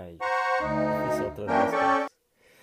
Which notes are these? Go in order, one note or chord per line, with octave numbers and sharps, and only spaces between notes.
C5 F#5 A#5 C#6
D2 D#4
E3 A#3 C#4 D4 A#4 G5
C#4 A4 D5 G5 C#6